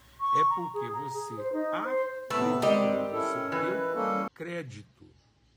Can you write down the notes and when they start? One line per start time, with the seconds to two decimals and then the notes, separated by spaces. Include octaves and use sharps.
0.20 C#6
0.50 A#5
0.74 G#4
0.94 A#5
1.13 G#4
1.37 C5
1.53 D#4
1.84 C5
2.30 A2 C3 A3 B3 B4
2.62 D#3 G3 G#3 C4 G4 D#5
3.13 C#4 E4 A4
3.52 E3 B4
3.95 G3 A#3 C#4 A4